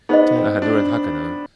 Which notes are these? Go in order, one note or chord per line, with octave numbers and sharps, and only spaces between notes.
B3 D#4 G#4 C5 D#5
C4
D4